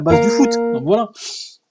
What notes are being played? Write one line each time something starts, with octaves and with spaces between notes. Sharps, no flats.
A#3 A#4 F5 A#5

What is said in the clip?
base du foot. Donc voilà.